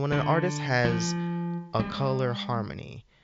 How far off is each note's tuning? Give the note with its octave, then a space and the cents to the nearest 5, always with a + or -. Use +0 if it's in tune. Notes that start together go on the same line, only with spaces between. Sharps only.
D3 +5
F3 -25
G3 +40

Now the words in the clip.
when an artist has a color harmony.